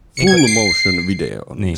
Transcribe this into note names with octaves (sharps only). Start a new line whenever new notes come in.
C#7
G#6
D7
C7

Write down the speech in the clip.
Niin Full motion video on Niin.